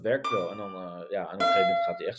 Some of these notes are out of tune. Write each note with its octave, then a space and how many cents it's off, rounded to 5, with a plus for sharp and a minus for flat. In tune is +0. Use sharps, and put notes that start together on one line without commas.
D6 +15
F5 -40